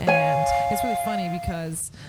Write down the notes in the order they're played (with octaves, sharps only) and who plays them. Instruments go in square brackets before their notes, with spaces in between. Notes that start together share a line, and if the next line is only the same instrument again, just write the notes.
[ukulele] C#5 G#5 [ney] F5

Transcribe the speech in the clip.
And it's really funny because